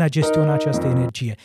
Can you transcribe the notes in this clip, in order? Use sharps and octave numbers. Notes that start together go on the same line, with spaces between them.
D#4 A#4
D#4
F2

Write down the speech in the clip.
a gestiona această energie.